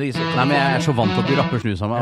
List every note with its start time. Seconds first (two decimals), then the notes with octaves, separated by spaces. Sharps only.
0.15 E3
1.03 F#3
1.25 E3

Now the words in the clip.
de- Kan Nei, men jeg er så vant til at du rapper snus av meg,